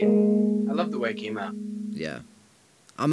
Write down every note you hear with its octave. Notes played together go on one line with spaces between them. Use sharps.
G#3 A#3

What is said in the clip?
it. I love the way it came out. Yeah, I'm